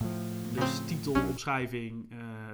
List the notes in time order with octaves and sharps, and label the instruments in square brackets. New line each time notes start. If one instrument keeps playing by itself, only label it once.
[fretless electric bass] A2 F3
[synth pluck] C#3 C4
[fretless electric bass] B1 F#3 D4 [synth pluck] C#4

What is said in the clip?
Dus titel, omschrijving, uh,